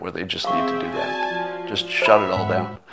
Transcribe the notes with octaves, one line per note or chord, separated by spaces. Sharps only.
C4 G#4 E5 F5 C#6
F#4 D5 G#5 A5
F3
C5 E5 B5
G#2 F#5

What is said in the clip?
where they just need to do that. Just shut it all down.